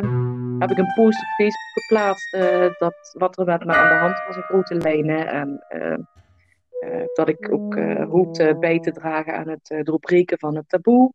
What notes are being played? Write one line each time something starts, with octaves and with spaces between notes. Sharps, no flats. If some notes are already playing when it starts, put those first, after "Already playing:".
B2
G5
G5
A5
A#6
D7
A#6
D5
D#5 F5 D6 F#6 A#6 B6
B4
G#3
E3